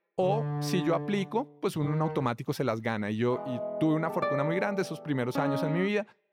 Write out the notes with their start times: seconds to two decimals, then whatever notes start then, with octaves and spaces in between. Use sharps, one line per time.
0.23 D3
1.82 D#3
3.30 B2 E3 G#3
4.08 G4 A4
4.22 D5
5.35 C#4 D#5 A#5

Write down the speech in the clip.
o si yo aplico, pues uno en automático se las gana. Y yo tuve una fortuna muy grande esos primeros años en mi vida